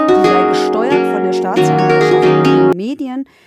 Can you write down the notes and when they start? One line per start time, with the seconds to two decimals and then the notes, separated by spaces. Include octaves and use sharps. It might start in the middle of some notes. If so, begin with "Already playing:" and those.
Already playing: C#4 D#4
0.08 F#4
0.24 F#3 A#3 C#4 G#4
0.90 F#3 A#3 C#4
1.56 D#3 F#3 A#3 C#4 F#4
1.78 C#5
1.89 A#4
2.01 G#4
2.11 F#4
2.22 D#3 F#3 A#3 C#4 D#4
2.45 C#4